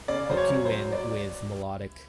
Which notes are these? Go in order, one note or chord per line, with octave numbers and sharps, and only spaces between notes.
C#3 D5
F#3 C5
C#5
F#3
C5
F#3
F#3 D5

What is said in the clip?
hook you in with melodic